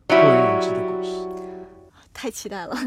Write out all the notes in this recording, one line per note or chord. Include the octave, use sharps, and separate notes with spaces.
F#3 G3 E4 F#4